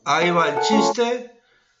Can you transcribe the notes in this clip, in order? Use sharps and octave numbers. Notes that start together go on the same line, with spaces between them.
A4 F5 F#5
A4 A#4 F#5 G#5
C#4 F4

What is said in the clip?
Ahí va el chiste